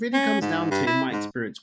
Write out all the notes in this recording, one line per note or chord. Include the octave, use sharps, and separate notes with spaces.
C#4
G#2
G2
E4
G#2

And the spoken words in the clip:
really comes down to, in my experience,